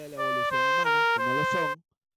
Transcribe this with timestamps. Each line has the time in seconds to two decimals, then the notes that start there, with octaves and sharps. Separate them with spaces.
0.18 D5
0.51 C5
0.85 A#4
1.19 C5